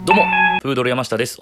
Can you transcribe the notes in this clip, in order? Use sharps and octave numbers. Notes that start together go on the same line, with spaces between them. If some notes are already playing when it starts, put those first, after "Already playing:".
Already playing: F#3
A5
G#5